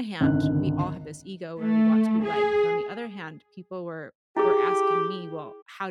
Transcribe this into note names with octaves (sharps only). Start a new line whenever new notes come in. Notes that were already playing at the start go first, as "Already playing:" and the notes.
G#1 C#2 D3 D#3 F#6
A3
G#4
E4 G4 G#4